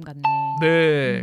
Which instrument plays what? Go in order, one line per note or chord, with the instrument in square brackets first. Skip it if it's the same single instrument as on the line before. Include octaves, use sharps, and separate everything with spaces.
[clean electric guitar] A5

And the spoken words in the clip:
같네. 네,